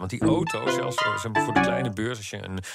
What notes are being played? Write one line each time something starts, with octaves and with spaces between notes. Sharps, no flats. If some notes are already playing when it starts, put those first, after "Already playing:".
A1 A2 D#3 E3
A5 E6
C3 F4 B4 C6
D#5 B5 C6 F6 A6
D3 E4 A5
C2 F#3 C#4 D5 F#5 G#5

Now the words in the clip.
Want die auto, zelfs uh, voor de kleine beurs, als je een,